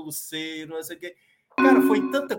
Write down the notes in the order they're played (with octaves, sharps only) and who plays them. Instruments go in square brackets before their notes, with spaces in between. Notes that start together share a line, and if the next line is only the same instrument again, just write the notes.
[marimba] C4 C#4 F#4